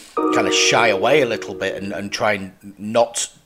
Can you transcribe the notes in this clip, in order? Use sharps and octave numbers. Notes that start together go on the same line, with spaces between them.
D#4 F#4 A#4 D6 D#6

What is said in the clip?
kind of shy away a little bit and, and try and not